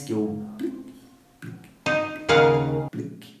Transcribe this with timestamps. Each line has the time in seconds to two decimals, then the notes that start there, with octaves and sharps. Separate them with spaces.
1.86 D#4
2.29 D#2 C#3 G#4 A#4 F5 F#5